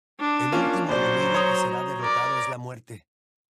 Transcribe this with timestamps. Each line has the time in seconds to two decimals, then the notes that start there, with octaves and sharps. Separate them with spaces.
0.20 D4
0.52 A#3 C#4 F4
0.89 A#1 F#3 C5 D5
1.34 C#5 A#5 D#6
2.00 A#4 D5